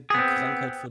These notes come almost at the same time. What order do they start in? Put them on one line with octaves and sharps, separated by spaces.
G#4 B3 C4